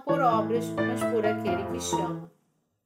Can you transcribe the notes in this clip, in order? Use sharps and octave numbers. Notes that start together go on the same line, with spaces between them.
E3 C#5
A2
E3
A2 D5
A2 E5
A2 F5
F2 F5
F2
E3 A#5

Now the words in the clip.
por obras, mas por aquele que chama.